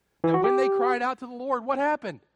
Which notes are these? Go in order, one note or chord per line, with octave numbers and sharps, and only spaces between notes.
E3
F#4
G4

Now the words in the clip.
that when they cried out to the Lord, what happened?